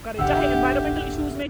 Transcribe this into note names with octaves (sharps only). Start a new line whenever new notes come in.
D#1 A1 D2 B2 G4 F#5 E6